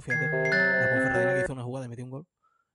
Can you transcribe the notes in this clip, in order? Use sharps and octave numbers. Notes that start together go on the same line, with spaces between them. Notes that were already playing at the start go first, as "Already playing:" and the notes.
D#3 G#6 C7
C3
C7
F#3 F#6 A6
C3
C4
F#3